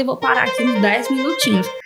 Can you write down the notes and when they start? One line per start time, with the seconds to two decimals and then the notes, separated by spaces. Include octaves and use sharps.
0.22 A#4
0.34 C5
0.46 C5
0.58 D5
0.67 C5
0.75 A#4
0.84 G#4
0.94 A#4
1.05 C5
1.17 C5
1.29 C5
1.41 D5
1.53 A#4
1.65 C5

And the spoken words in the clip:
e vou parar aqui uns 10 minutinhos.